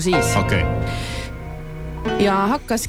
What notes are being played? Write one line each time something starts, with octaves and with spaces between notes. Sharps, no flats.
A1 D#2 A#4 C5 F5
D#3
A3 F#4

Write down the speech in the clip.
siis. okei okay.. ja hakkas